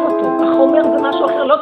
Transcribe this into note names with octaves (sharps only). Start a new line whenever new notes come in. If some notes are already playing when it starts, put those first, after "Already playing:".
Already playing: E4 C5
G#4
C4
E4
A3
C4
A3
A3
F4
A3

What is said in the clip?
אותו. החומר זה משהו אחר לא